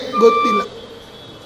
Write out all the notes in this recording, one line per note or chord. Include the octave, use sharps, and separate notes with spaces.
D6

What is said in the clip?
ಗೊತ್ತಿಲ್ಲ.